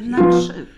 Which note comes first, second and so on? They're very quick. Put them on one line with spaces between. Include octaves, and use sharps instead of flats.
F4 F3 B3